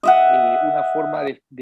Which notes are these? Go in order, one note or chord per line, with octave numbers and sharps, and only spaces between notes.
D#5 E5 F#5